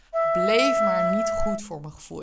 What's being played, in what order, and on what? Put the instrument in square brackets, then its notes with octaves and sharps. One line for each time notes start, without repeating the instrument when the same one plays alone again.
[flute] E5